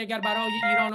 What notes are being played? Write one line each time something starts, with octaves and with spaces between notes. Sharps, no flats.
A#5
F5